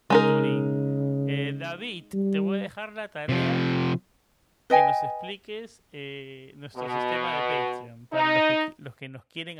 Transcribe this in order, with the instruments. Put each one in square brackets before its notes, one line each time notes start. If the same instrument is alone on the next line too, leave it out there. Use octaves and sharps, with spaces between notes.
[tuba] C#3 [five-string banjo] G#3 D#4 A#4
[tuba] G3
[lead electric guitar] C3 F3
[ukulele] B4 D#5 G5 G#5
[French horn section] B2
D#4